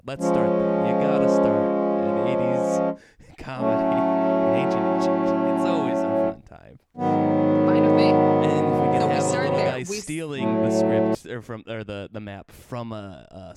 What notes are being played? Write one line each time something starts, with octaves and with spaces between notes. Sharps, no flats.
F3 G#3 C#4
A2 F#3 A3 C#4
G#2 D#3 F#3 B3
A2 F#3 A3